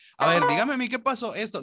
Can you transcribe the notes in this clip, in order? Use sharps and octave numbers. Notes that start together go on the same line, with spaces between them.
A3
F#4
D4
B4
A#3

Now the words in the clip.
A ver, dígame a mí qué pasó esto.